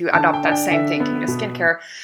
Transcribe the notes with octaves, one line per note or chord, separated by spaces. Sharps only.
D3 A5
G5
D4
G5
D3 E5
B3
B2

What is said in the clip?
you adopt that same thinking to skincare